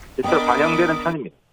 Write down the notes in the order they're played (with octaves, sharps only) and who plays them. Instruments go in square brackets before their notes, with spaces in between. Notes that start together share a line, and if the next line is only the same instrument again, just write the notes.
[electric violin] B3 A#4 [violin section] D4 B5 D6 [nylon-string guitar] D#5 G5 [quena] D#6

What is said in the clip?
대체로 반영되는 편입니다.